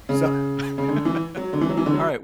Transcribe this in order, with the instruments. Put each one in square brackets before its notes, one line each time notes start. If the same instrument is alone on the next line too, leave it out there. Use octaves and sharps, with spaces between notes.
[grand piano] C#3
C#3
D3
E3
F#3
D3
E3
F#3
E3
D3
F#3